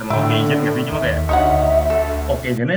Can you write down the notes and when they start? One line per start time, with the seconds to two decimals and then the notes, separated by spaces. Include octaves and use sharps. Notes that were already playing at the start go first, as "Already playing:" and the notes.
0.10 A2 D3 E4 G5
0.92 D#2 E5
1.29 D2 D#4 C#5 F#5
1.90 A4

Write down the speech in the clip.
sama occasion gak sih? Cuma kayak oke jadi